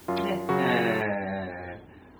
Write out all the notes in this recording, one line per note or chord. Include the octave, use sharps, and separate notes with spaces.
F#2 F4
C#3 F#3 F#4